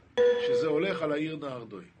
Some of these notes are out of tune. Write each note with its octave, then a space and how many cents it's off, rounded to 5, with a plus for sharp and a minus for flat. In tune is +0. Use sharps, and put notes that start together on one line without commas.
B4 -30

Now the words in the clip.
שזה הולך על העיר נהר דואה.